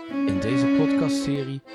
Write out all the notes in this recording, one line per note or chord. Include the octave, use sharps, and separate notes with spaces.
C#4
C#4